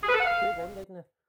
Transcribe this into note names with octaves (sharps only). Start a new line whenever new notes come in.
G#4
B4
A4
F#5
F5